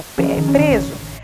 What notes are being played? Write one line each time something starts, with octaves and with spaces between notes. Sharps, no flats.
C#3 F3
D#3
C#4
D#3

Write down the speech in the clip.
o pé preso,